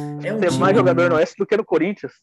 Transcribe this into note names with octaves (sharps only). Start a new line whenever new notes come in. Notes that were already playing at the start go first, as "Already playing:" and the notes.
Already playing: D3
C3
D3
C3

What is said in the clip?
É um tem time... mais jogador no Oeste do que no Corinthians.